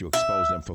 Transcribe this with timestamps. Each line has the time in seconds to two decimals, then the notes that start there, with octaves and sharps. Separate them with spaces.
0.13 E5